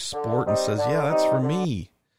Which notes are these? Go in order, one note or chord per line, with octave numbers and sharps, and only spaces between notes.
D3
G3 C4 D#4
D3
G3 C4 D#4
D3